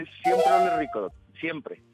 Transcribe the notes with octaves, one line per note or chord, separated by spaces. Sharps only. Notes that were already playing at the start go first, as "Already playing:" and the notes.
F#5
B4
E5
G5
F5